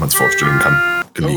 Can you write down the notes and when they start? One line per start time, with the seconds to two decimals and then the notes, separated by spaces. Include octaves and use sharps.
0.15 G4
0.44 F4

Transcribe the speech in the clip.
man es vorstellen kann. Geleakt.